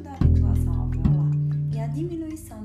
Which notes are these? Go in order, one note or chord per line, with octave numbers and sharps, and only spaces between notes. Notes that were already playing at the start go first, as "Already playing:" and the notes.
E1
D3